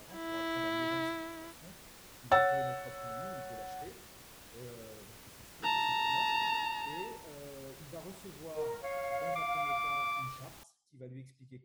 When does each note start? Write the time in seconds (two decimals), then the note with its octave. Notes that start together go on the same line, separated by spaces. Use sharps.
0.15 E4
2.31 C#5 F#5 E6 A6
5.63 A5 A#5
8.56 A#4
8.83 C#5 F5
9.35 D6